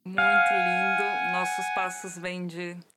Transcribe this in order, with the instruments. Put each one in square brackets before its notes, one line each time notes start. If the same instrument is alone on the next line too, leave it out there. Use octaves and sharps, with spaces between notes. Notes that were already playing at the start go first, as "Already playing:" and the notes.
[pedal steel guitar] F5 [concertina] F#5 G#5